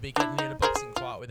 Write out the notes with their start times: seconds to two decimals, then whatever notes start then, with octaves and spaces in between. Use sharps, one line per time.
0.16 D4 E4
0.38 D#4
0.62 G#4 A#4 C5
0.75 G#4
0.96 F4